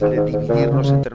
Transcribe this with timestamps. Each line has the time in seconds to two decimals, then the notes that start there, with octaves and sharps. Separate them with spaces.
0.01 G#2 D#3
0.17 G#2
0.33 G#2
0.49 A#2 C#3
0.61 C#3
0.73 C#3
0.84 C#3